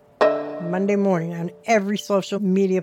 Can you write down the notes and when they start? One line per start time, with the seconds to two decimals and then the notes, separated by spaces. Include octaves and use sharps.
0.21 D3 D#5 E5